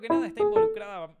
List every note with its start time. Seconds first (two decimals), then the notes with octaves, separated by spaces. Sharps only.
0.10 E4
0.40 G#4
0.56 A4